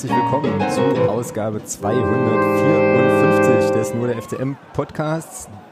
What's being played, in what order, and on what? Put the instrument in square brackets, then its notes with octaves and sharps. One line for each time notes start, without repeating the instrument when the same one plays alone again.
[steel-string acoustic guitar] A#2 C#4 G#5 A#5
D3 F#3 C#4 G#4
D#2 F#3 C4 C5 F#5 G#5
C4 F#4 A#4
A2 C3 E3
[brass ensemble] G#2 E3 D4 G4 C5